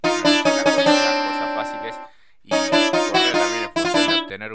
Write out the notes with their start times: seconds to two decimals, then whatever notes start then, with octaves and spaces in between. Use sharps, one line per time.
0.04 D#4 F4
0.25 D4 E4
0.45 C#4 D#4
0.66 C#4 D#4
0.78 C#4
0.86 C4 D4
2.51 C#4 D#4
2.72 D4 E4
2.93 D#4 F4
3.14 E4 F#4
3.34 D#4 F4
3.76 E4
3.85 F4
3.94 D4 E4
4.08 E4